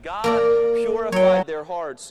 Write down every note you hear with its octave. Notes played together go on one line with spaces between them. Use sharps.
A#3 A#4 D5
F#3 C#5 G5